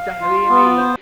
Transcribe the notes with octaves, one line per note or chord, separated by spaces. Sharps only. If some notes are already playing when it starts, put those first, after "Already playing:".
Already playing: F5
F4
B3
C5